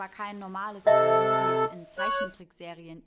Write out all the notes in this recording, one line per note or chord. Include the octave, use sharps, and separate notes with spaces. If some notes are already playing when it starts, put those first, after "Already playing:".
C3 A4 D#5 E5
C#5 F#6